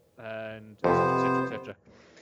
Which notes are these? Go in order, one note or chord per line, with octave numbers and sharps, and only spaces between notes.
F2 C3 B3 C5